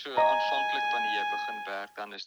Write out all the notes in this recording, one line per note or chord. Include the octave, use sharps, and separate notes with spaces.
D#5 G#5 A#5